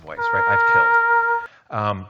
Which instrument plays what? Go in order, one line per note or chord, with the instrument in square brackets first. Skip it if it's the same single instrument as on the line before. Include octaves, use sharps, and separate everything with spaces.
[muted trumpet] A#4